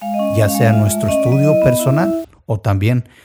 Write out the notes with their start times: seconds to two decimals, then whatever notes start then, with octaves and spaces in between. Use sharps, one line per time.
0.01 G#3 F5
0.14 D#5
0.19 C#4
0.25 D#5
0.37 G#3
0.48 F5
0.55 G#3
0.61 F5
0.73 F4 E5
0.90 A3
1.08 C#4 D#5
1.20 D5
1.26 F#3
1.32 D#5
1.43 E4 D#5
1.62 B3
1.79 E4 E5
1.97 E4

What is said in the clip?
ya sea nuestro estudio personal o también